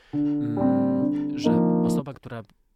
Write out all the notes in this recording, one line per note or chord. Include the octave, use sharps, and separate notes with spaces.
D3
G3 C4
D3
F3 A#3 D#4